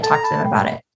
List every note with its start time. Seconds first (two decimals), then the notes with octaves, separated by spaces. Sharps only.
0.03 A4 A5
0.13 A#5
0.23 A5 B5
0.45 G5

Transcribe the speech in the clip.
talk to them about it?